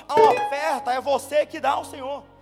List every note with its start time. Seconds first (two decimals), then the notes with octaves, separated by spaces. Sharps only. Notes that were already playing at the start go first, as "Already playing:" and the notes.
0.17 A4
0.24 D5
0.30 B4
0.37 G#5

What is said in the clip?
A oferta é você que dá ao Senhor.